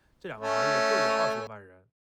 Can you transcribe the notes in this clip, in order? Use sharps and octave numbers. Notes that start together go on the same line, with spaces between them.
A3 C#4